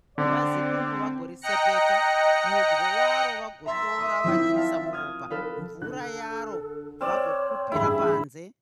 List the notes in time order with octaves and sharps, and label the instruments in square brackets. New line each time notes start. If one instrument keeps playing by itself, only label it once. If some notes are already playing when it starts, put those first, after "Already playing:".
[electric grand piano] D3 [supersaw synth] C4 [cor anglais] D5
[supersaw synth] D#5 G5 A#5 F#6 A#6 C#7
[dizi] E5 [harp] A#5 C6 A6
[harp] C6 D#6
F3 C4 E4
F5 A5
D#6 F6 G#6
A4 B4 F5
[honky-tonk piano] D3 F#6 [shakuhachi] A4
[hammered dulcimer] C4 D5 [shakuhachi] C#5 [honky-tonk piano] F6 E7
[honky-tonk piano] A1 D2 G3 [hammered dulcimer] E4 B5 [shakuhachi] G#4